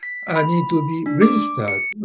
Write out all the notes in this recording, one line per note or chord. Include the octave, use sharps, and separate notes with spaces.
B6
B5
D4
D6
C#7